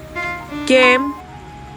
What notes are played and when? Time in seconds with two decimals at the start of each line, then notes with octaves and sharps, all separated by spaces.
0.16 F4
0.49 D4
0.82 C6